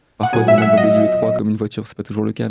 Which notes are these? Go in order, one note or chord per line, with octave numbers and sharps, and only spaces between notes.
F#5
A#2 F#3 B3 G#5
E5
F#5
E5
D#5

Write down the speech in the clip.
parfois dans, même dans des lieux étroits comme une voiture, c'est pas toujours le cas,